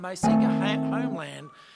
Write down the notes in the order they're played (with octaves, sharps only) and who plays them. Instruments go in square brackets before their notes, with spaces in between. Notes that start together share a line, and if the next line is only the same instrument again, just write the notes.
[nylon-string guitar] D#3 A3 C4 F#5 G#5